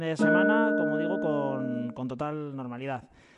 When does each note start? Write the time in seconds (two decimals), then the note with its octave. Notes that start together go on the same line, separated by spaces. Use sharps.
0.19 A3 D4 A#4 D#5 F#6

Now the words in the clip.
de semana, como digo, con, total normalidad.